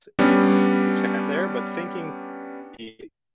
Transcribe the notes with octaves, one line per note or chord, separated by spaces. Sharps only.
G3 B3 C#4 D4